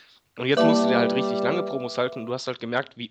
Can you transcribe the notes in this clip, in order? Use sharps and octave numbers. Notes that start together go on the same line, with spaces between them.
G3 A#3 E4 B4 D5 E5 A5 D6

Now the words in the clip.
Und jetzt musste der halt richtig lange Promos halten und du hast halt gemerkt, wie